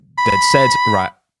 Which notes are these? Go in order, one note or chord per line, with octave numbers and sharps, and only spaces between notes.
B5